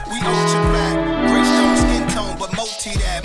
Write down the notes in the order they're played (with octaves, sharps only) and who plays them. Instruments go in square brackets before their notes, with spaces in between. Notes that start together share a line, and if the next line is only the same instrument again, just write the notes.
[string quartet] E3 G#3 [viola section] F#4 B5
[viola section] D4 E4
[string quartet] B3 G4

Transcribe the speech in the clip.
We ultra black, Grace Jones, skin tone, but multi that.